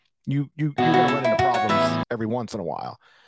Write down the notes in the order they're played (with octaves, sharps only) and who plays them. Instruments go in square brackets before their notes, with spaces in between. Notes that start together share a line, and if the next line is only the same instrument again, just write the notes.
[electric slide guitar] B2 B3 E4 [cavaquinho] F#4
[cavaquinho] F#4
A4
E4
F#4
C#5 F#5
[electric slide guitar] A2 E3 B3 E4 [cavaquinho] B4 E5